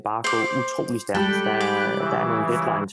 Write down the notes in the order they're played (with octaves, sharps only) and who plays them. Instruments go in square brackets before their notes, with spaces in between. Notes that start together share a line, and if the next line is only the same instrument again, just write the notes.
[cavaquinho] C5 D6
[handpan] G3 G#3 G4 [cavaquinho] A4 [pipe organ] G5 B5 F#6
[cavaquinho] D6
[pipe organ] C#3 E3 E4